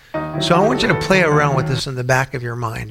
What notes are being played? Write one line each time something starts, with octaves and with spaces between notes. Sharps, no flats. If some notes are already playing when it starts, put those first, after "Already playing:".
D#2 D#4
D#3 F#3 E4
D#2 F#4
G4
D#3 F#3 A4
B4
D#2 A4
D#3 F#3
D#2
D#3 F#3